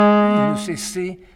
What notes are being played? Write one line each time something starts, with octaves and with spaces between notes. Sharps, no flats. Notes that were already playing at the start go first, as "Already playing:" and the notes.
Already playing: G#3